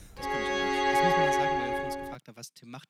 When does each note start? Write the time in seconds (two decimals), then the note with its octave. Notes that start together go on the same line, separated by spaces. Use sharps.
0.20 C#4 F#4 G#4 C#5